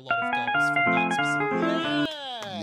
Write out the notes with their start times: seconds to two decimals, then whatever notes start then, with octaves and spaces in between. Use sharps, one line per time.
0.11 F5
0.22 B3
0.33 G#5
0.47 G#5
0.54 D3 F5
0.76 F5
0.86 F3 A3 C4
0.97 G#5
1.11 G#5
1.18 D3 F5
1.40 G#4
1.51 F3 A3 C4
1.62 E4
1.83 D3 D4